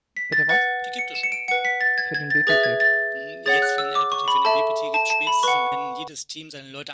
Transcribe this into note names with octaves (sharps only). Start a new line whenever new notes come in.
B6
A6
B4 F#5 A6
C#7
E7
C#7
D7
B4 F#5 C#7
B6
A6
G#6
G#6
A6
G#4 B4 E5 A6
G#6
A6
G#4 C#5 F#5 A6
F#6
E6
D6
C#6
B5
A4 E5 A5
A5
A5
B5
B4 F#5 C#6